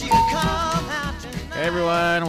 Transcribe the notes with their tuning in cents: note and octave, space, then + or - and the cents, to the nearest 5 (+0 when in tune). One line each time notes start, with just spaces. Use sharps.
A#5 -40